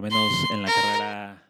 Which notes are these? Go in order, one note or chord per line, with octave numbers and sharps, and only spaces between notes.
C6
A#4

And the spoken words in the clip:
menos en la carrera